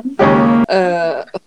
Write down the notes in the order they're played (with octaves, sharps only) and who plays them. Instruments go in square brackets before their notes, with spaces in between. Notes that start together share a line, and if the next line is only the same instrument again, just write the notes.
[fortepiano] D#2 C#3 G#3 C#4 G4 [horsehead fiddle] A#3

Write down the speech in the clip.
Ee,